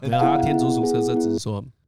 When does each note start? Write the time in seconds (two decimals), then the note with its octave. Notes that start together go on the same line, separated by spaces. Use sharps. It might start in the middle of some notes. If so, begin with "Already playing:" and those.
0.13 F5
0.21 B3 E4 G#4 F#5
0.51 B3 E4 G#4
0.82 B3 E4 G#4
1.14 B3 E4 G#4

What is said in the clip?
没有，他天竺鼠车车只是说，